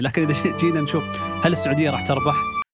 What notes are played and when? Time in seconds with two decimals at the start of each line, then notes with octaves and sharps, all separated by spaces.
0.19 G2 E3 D5
0.52 G2 D3
0.86 G2 D3 D5
1.18 F#2 E3
1.51 F#2 D3 E5
1.85 F#2 E3 F#5
2.18 D2 D3 D6